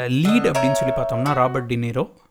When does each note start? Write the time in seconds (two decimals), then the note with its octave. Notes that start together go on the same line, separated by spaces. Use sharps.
0.25 D3 D#5
0.55 A#4 C#5 E5 G5
1.26 F#4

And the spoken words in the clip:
லீட் அப்படின்னு சொல்லி பார்த்தோம்னா ராபர்ட் டினீரோ